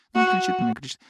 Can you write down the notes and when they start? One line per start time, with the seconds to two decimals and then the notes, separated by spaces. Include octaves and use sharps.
0.16 F#4